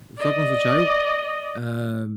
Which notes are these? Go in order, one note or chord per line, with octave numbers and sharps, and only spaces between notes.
D5 D#5